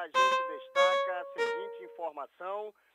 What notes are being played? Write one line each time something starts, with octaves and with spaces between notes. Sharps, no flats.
C5
C#5
A#4